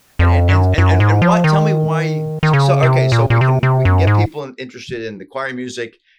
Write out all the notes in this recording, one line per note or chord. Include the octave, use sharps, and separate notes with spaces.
F2
F#2
F#2
G#2
F3
D#3
D#3
C#3
C3
A#2
A#2
C3
C3
F#2
G#2